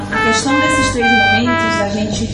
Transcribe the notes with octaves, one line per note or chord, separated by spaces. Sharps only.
A4
C5
G5
E4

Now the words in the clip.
A questão desses três momentos, a gente